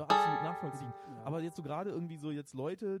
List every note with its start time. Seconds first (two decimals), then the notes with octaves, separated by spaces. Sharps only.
0.10 G3 G#4 A4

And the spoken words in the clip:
auch absolut nachvollziehen. Ja. Aber jetzt so gerade irgendwie so jetzt Leute,